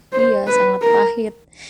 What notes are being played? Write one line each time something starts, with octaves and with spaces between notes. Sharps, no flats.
C5
B4
A#4